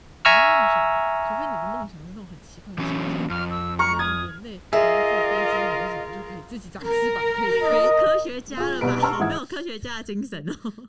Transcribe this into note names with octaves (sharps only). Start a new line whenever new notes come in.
E5 G#5 A#5 C#6 E6 F6
E3 F#3 C#4
F2 F6
E6
A#5 C#6 F6 C#7
D#6 G#6
F4 G#4 A#4 D#5 E5
A#4
D#5
F4 G#4
C2 B2 B4 D7
A5 A#5 C6 C#6 E6 F6
G#2 E3 E4 F#5 D#6 G#6